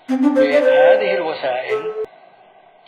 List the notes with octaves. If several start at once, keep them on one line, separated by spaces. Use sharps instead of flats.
C4
D4
C5
D5
C5
A4